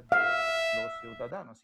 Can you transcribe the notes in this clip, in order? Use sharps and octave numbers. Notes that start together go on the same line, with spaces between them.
E5 F5